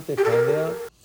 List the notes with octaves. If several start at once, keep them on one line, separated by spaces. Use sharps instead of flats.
G4
A4
A#4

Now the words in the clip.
ਤੇ ਖਾਂਦਿਆਂ